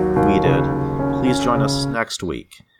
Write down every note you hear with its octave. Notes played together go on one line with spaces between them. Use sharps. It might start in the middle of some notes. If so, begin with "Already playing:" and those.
Already playing: D#2 F#3
D#2
C#3
D#2
C#4
C#4
C#3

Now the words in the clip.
we did, please join us next week